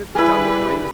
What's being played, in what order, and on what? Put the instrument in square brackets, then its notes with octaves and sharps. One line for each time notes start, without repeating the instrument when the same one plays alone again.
[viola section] G3 G4 B4 [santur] E4 G#4